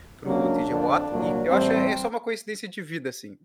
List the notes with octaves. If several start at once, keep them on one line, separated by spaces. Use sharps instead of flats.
C#2 C#3 F#3 A#3 D4
F2 D3 F3
C2 A#2 F#3 A#3
A2 E3 G3 C4